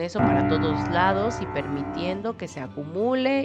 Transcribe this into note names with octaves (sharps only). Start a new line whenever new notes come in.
B1 G2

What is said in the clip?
eso para todos lados y permitiendo que se acumule